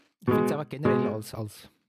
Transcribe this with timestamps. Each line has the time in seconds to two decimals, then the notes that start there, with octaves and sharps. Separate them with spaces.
0.27 B2 G#3
0.85 B2 G#3